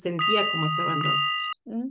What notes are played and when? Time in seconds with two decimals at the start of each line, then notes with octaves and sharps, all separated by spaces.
0.19 D#6 B6 F7
1.01 D#6 B6 F7